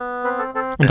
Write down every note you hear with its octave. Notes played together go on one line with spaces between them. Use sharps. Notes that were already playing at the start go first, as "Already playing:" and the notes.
Already playing: B3
C4 B4
A4
C4 A4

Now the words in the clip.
Und.